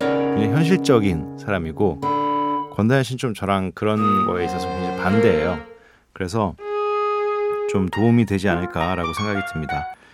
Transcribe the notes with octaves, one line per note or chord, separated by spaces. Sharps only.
C#3 B3 D#4 A#4 C#5 D5
D3 B5
A#2 D#6
F#2 C5 F#5
A#3 A4
G#4
A#5
F4
A#5
D6
C#6
F5
F#5